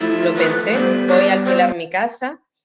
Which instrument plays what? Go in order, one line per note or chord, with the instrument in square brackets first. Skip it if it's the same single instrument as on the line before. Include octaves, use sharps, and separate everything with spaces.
[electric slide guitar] F3 A3 [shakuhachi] E4
[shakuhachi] F4
B4
[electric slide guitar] G3 B3 [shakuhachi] C5
[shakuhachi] D5
C5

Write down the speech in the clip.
lo pensé, voy a alquilar mi casa,